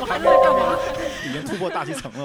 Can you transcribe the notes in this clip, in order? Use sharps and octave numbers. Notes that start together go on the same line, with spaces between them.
C5 C#5 D#5 F5 F#5 C6